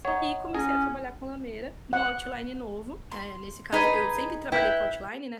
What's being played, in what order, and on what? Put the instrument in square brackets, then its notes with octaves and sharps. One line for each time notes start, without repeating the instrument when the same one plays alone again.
[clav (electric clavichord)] D#4 C#5 [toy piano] F#5
[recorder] C#4 [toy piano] E4 [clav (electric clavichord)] G#4
[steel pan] F#5
[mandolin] C6
[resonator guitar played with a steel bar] D#4 G#4 B4 [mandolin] D#5 A#5 B5
[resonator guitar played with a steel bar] E4 B4 G5